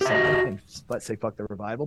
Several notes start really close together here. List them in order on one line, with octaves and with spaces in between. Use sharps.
G4 E5 D#5 F#4